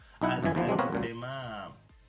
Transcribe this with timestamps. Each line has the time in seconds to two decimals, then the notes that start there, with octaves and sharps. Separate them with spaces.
0.21 B1 D#4 E4 F#5
0.43 G1 F#2 B2 E3 G#5
0.55 D#2 E3 F3 B3
0.67 F#3 G#3 C4 D4
0.79 B3 C4 A#4 B4 C#5 F5
0.92 C#2 A#2 F#3